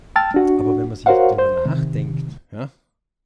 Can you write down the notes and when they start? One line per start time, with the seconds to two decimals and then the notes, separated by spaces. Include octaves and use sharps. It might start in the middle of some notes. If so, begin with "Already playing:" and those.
0.16 G5 A5 E6 F6 A6
0.34 D4 F#4 F#5
1.06 F#4 A#4 C5 C#5 F5 F#5
1.38 C5 G6
1.66 C3 D#3